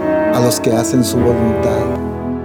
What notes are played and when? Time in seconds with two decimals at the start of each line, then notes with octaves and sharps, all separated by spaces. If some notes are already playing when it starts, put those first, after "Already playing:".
Already playing: D#3
1.11 G3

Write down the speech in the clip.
a los que hacen su voluntad,